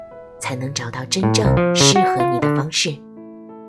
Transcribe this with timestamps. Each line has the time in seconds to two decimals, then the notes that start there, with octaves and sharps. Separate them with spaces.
1.23 A2
1.45 C2
1.57 F3
1.80 C#3
1.96 F#4
2.20 F4
2.42 D3